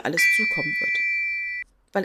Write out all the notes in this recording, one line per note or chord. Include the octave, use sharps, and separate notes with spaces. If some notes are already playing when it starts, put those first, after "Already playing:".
B6 D7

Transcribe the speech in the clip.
alles zukommen wird? Weil